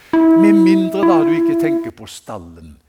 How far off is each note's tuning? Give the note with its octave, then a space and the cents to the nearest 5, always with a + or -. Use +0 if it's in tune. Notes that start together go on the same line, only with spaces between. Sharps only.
E4 -25
E4 +25